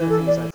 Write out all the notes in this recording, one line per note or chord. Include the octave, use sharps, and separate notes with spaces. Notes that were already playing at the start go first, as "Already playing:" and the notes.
Already playing: E3
A4
D5